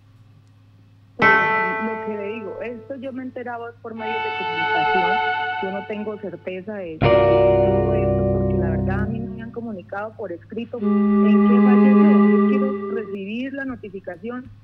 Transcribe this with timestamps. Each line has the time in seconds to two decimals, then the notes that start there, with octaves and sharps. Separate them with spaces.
1.22 A3
4.01 A4 F#5
7.02 C2 G2 F4 F#4 A#4 D5
10.80 G#3 G4